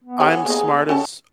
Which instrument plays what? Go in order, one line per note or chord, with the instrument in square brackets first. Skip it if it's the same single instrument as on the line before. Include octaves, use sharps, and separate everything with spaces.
[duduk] B3
[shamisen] A4 C#5 G#5
[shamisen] A#3 D#4 [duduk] G#4
[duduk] C#4 [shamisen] A4 G5 A5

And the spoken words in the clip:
I'm smart as